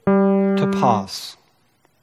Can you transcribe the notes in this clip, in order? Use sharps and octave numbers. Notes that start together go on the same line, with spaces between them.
G3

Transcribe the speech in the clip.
to pause.